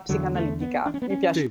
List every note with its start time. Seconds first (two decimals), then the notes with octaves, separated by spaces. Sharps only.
0.09 E2 D3 F#3
0.35 A3
0.60 B3
0.86 D4
0.94 C#4
1.02 B3
1.10 C#4